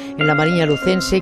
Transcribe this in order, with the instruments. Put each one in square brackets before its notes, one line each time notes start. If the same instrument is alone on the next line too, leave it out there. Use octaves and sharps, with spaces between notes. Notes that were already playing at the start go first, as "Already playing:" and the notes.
Already playing: [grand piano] C#4
[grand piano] C4 [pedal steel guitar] F5
[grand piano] D#5
C4